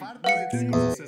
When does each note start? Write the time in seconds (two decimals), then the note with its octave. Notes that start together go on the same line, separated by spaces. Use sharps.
0.24 B4 F5 F#5 C#7
0.53 A#2 B3
0.73 E2